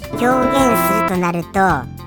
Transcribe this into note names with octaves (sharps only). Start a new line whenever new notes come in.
D3 E4
C4
F3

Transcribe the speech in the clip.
表現するとなると